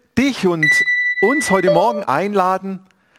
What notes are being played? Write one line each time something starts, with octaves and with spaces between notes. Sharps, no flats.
B6
D5